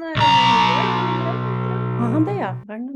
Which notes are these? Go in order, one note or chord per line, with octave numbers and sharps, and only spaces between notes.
B1 A#5